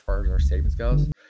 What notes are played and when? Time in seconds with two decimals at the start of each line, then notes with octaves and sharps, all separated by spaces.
0.08 F1
0.25 A#1
0.38 C#2
0.65 F#1
0.92 D3